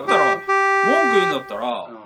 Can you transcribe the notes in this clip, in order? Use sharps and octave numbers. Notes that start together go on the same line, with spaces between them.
G4
G4